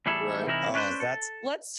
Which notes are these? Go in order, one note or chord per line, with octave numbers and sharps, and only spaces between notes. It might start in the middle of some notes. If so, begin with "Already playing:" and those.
E2 A2 G3 E4 G#4 A4
C3 E3 D#4 E4 A#4
C#4 D4 B4 C5
A4